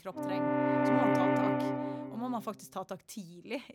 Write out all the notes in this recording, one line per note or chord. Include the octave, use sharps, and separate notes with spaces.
C3 D4